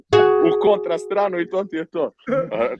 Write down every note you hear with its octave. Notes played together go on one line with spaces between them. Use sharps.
F#4 G#4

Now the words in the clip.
u kontra stranu i to ti je to